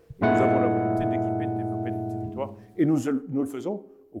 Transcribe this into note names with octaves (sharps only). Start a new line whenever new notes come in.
G2 A#2 G#3 A3 E4 F#5